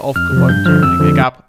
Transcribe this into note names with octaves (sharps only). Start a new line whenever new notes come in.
F2 F6
C3 F3
G2 G6
D3 F3 F6
F2 E6
D3 F3